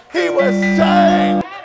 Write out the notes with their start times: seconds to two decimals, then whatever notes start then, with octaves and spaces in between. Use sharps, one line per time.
0.16 F4 D5
0.39 G3
0.63 G3
0.86 D4
1.08 F4 F5